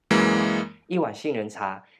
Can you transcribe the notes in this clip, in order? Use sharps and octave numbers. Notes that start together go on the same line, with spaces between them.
F#2 E3 G#3 A#3